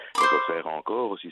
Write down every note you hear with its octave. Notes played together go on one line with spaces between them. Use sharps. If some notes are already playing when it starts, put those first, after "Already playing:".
C5 B5 C6 D6